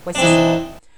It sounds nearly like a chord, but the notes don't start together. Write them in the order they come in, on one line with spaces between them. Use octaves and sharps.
D4 C4 E3 D#4